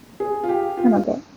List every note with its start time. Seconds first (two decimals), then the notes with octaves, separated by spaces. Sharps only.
0.20 G#4
0.44 F4
0.49 G4
0.77 F4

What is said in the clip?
なので、